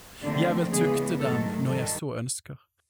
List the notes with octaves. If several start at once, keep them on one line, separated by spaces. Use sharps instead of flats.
D#2 D3 F3 A3 C4 D4
C#3 E3 G#3 B3 G#4
G#2 D#3 F#3 A3 A4
G2 D#3 G3 A4